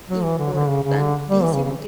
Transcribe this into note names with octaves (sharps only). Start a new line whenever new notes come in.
F#3
E3
D3
D3
C#3
C#3
D3
G3
E3
C#3
C#3